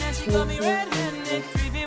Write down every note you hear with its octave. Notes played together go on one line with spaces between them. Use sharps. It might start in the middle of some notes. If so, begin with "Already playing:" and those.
G#3
G#3
D#3
C#3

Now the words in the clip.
and she got me red-handed, creepy